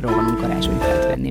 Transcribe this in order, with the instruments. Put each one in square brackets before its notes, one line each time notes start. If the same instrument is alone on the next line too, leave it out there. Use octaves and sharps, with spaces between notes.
[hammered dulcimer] E4 A4 [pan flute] F4
[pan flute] F#3
[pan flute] C5 [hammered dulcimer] D5 A5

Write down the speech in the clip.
rohanunk karácsonyfát venni,